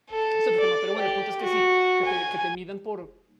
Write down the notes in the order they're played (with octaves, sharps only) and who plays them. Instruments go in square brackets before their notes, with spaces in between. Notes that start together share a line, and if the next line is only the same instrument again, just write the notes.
[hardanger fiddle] A4
D5
G4
F#4
G#5